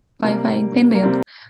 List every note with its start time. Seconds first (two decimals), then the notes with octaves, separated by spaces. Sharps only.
0.24 C3 G3 A#3
0.95 A#3
1.03 C3 G3 C4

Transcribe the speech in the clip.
vai, vai entendendo.